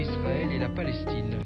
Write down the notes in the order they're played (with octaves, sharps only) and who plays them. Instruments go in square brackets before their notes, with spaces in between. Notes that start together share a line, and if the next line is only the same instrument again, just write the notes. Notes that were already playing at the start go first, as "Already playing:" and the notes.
Already playing: [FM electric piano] G1 F2 C#3 [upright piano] G#3 A#3
[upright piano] B3
[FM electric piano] F3 [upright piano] C4
[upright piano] D4
[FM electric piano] G1 [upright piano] D4
[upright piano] D#4
[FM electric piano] F2
[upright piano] G#4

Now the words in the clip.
Israël et la Palestine.